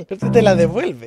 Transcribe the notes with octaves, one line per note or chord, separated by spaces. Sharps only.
C2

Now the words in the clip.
Entonces te la devuelve.